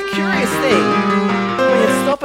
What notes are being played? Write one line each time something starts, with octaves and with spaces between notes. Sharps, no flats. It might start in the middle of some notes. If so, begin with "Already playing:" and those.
Already playing: G4
G3
F2
D#3
A#2 G#3 G#4
G3
G3
A#2 A#3 A#4
A#2
C4 C5
G3
C#5
A#2 C4 C5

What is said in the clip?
curious thing when you stop